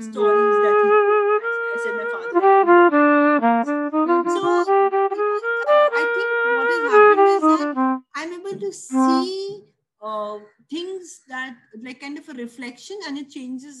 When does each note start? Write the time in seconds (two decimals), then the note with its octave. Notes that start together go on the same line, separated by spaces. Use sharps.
0.16 G#4
1.41 A#4
2.33 F4
2.41 G4
2.66 F4
2.91 D4
3.41 A#3
3.65 D4
3.91 D#4
4.07 F4
4.24 F4
4.41 F4
4.66 G4
4.91 G4
5.10 G4
5.16 G#4
5.41 A#4
5.66 D5
5.91 A#4
6.91 G#4
7.16 G4
7.41 D#4
7.58 D4
7.75 C4
8.91 C4